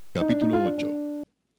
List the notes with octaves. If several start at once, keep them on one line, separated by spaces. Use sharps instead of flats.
D#4
D4
D#4
F4
D4
D4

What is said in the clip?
Capítulo 8